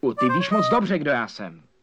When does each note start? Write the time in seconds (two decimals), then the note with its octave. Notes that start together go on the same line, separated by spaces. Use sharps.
0.18 D5
0.29 C5
0.40 C#5
0.51 D#5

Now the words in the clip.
ty víš moc dobře, kdo já jsem.